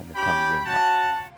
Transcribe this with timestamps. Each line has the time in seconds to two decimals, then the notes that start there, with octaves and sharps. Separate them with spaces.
0.14 C#4 G4 G5 B5
0.66 C#4 F#4 F#5 A5